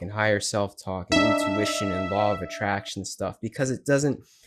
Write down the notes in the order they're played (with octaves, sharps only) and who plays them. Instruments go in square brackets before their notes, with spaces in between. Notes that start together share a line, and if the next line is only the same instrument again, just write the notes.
[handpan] D4 D#4 [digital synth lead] E5